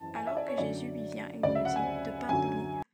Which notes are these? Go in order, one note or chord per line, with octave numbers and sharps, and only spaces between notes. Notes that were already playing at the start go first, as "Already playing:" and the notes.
Already playing: F#2 E3 A5
G#5
E5
D5
C#5
F#2 D3 F#3 D5
D2 C#3 F#3 D5
E5
F#5
G#5
F#2 D3 F#3 G#5